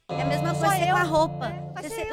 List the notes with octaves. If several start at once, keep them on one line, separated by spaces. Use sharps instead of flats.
F2 D3